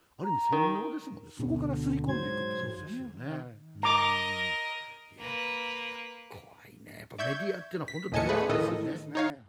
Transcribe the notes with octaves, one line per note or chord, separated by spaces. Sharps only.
A#5
D#3
D2 B2 D3
G#2 F#3 C5 G#6
A#4 D#5 A#5 D6
A#3 B4
D5 E5 C#6 G6 G#6
B6
D#2 A2 D#5 G#5 A5 C#7
A3 G#4 B4
A2 D#3 A4 D#5
D#4 C#5 F5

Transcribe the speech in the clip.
ある意味洗脳ですもんねそこから刷り込んでいくっていうそうことでよね、ですすよね。はい。うん。いやー怖いね。やっぱメディアっていうのは本当大事ですよね。ですね。